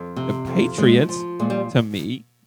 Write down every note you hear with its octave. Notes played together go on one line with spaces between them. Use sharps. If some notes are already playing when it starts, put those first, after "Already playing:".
Already playing: F2
C3
F2
F3 G#3
F3
A#2 G#3
G3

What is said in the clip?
The Patriots, to me,